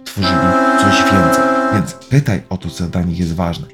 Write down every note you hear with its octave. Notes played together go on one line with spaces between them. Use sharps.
C4 C#4 E4 C5